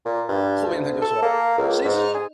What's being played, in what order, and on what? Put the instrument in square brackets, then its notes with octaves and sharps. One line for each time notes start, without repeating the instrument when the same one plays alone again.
[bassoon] A#2
G2
D2
A4
A#3
C#2
G#2
G#4